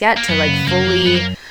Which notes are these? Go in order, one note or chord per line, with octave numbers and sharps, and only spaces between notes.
A#3
F#2 B3
C#3
F#2 A#3
F3
F#2 B3
A#3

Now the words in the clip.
yet to like fully